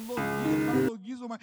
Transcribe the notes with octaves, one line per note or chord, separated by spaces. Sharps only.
C#2
D#3
C3